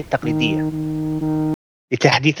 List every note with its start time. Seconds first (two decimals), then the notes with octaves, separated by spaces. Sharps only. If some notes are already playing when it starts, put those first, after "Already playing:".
0.24 D#3
0.72 D#3
1.21 D#3